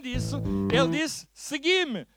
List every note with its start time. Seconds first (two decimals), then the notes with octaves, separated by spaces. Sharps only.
0.14 A1
0.45 G2
0.73 E3